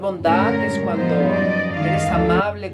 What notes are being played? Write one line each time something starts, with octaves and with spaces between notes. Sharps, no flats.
A2 D3 C#4 A#4
G3 G#3
F3 G3 B3 D#4 F4 C5
F#2 D5 D#5
D#3 E3 G#3 D#5 F5
D2 F3 D4 A4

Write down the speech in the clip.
bondad es cuando eres amable